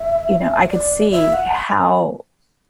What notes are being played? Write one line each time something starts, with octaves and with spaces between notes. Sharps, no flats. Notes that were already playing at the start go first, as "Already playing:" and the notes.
Already playing: E5
D5
E5
F#5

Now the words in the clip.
you know, I could see how